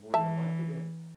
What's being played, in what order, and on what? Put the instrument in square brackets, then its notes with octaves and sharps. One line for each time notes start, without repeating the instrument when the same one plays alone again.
[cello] E3 [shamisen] E5 A5